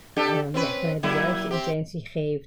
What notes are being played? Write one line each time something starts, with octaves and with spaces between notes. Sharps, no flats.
D4 G4 A4
C4 C#4 B4
F#3 A#3 E4
C4 G4